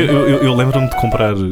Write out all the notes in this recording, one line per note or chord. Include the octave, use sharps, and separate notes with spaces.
D5
C#5
D5
D5
E5
F#5
E5